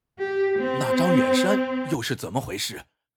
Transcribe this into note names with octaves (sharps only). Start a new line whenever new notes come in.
G4
C4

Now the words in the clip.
：“那张远山又是怎么回事？